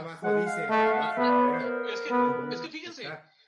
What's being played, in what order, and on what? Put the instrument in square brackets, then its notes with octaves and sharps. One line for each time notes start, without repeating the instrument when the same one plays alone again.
[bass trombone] G#3 [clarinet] F#5
[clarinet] F5
[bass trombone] A3 [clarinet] D#5
[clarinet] F5
F#5
F5
[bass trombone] B3 [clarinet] E5
[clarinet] D5
C#5
C5
A#4
[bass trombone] B3